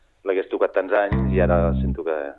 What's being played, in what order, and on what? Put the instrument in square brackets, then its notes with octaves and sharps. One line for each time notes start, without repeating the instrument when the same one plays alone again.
[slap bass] C2